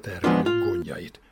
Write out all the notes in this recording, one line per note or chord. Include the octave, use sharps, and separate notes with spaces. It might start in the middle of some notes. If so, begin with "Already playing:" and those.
F3 G#3 B3 D4 F4
F4